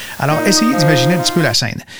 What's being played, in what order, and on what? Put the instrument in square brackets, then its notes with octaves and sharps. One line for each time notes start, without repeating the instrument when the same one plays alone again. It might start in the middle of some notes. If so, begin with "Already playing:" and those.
[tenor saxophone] A#2 [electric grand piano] D#4
[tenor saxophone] D#5
F3
F4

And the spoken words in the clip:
Alors, essayez d'imaginer un petit peu la scène.